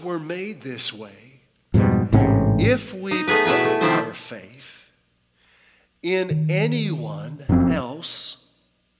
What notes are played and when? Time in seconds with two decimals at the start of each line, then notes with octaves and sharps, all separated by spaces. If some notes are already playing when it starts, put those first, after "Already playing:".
1.74 F2 G#2 B2 G3
2.12 A1 G#2 C3 C#4
3.11 D#4
3.28 A3 B3 G#4 B4
3.45 B2 E4 B4 C#5
3.64 A3
3.81 D#3 F3 C4 E4 A4 C5
6.31 D#3
7.49 F1 F#2 F3 B3 C4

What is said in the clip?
we're made this way, if we put our faith in anyone else,